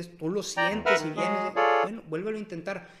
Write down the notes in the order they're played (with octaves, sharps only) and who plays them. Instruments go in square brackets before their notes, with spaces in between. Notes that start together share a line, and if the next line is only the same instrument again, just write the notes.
[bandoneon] D5 G5 A#5
E2
A#4 B4 E5 F#5 B5 F6
D#3
F#3 G#3 G#4
F4 G#4 A4 C#5 D5